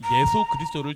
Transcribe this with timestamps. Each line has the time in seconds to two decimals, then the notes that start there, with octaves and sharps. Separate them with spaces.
0.03 A#5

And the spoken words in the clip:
예수 그리스도를